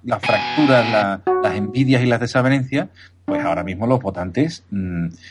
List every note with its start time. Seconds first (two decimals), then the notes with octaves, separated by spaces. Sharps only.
0.24 B2 G#5
1.27 F#4
3.28 D4